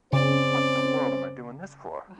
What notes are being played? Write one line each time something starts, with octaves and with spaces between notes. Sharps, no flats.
C#3 C4 C#4 C5 D5